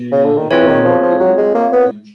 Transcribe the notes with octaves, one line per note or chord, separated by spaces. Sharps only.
C#3
D3
D#3
E3 C4 F4 G#4 C#5
D#3
F3
F3
F#3
G#3
A#3
B3